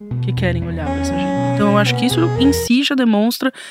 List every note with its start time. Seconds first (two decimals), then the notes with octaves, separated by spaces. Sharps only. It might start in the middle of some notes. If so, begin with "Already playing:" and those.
Already playing: G#3
0.11 B2
0.36 E2
0.61 E2
0.86 B3 C#4
1.11 F#3
1.36 B2
1.61 B2
1.86 A#3 B3
2.11 B2 G#4
2.36 E2 A#4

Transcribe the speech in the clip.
que querem olhar para essa agenda. Então, eu acho que isso em si já demonstra,